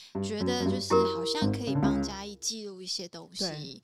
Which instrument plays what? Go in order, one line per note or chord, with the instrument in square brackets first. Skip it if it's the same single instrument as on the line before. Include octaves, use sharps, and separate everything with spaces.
[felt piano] G2
F#2
F#2
G2
[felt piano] F#2 [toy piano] E4 G4 A#4
[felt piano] G#1 G#2
C#3
D3
C#2 C#3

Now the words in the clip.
觉得就是好像可以帮嘉义记录一些东西。